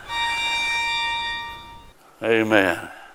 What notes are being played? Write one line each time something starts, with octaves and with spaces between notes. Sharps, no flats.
A#5 D6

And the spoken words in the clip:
Amen.